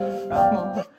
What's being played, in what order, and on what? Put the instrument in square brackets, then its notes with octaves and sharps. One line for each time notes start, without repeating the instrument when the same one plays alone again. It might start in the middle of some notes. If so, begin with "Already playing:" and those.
Already playing: [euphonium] G3 [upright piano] C5 F5
[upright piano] F5
D5 G5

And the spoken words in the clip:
然后，